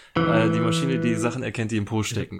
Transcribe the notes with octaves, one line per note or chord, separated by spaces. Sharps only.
E3